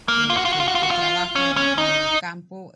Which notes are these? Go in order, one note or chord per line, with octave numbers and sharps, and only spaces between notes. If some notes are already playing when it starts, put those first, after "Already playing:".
A#3
F4
F#4
F4
F#4
F4
F#4
F4
F#4
F4
C#4
C#4
D#4